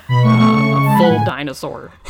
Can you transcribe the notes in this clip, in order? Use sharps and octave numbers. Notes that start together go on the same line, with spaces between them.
B2 B5
A3 C#6
A3 C#6
C#3 C#6
C#3
G#3
A5
F3 B5
F#5
A2 G#5